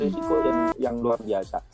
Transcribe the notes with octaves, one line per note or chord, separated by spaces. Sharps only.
E4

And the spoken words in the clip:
risiko yang yang luar biasa.